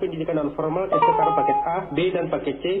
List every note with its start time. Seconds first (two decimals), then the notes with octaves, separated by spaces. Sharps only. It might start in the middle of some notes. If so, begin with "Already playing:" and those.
0.92 D5
1.02 A#4
1.12 A4
1.23 G#4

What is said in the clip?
pendidikan non formal kesetara paket A, B, dan paket C,